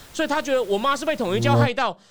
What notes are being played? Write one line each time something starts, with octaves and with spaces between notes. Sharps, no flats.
A#2